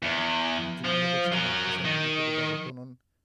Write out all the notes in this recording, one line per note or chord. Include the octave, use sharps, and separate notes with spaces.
E2
F3
F#3 A#4
D#3